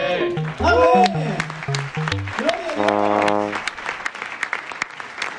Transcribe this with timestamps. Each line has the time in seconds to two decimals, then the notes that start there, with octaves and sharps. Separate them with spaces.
0.21 F4
0.37 D#3
0.60 E2
0.95 G3
1.15 D#3
1.68 C#3
1.97 D#3
2.11 G2
2.77 G#2